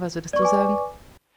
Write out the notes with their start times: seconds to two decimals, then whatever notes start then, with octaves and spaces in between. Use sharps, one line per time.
0.33 D5
0.36 C#6
0.39 B4
0.42 D6
0.45 G#5